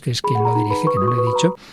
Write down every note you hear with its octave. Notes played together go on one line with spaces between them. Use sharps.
G#4 B5
G#4 F#5
A#5
D#4 A#5
B4 B5
B4 C#6
F#4 D#6
C#6
B4 C#6
B5
B4 A#5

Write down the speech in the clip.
que es quien lo dirige, que no le he dicho,